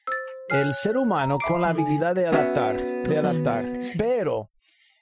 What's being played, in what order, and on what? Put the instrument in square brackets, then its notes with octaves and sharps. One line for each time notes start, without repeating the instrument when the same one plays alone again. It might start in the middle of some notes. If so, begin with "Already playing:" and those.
[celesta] C5 [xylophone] E6 A6
[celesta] C#5 F#6 [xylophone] G#5 F6 C7
[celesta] A#5
[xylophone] E5 D6 D7 [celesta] B5 C7
[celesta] A4 G#5
[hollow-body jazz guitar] B3 C#4 F#4 E5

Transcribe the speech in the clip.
el ser humano con la habilidad de adaptar, de adaptar. sí. Pero